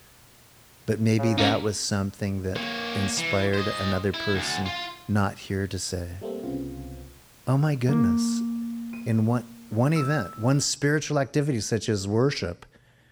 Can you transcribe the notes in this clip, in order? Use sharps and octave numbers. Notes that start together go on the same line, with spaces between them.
C#3
A#3 C#4 D#4
A#3 C#5
E3
C5 D#5
E4
D2 D3
F4
G3 A3 A#3 C4
C2 C#3 B3 C4 F4
A#3
D#7
E6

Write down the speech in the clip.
But maybe that was something that inspired another person not here to say, Oh my goodness, in one, one event, one spiritual activity such as worship,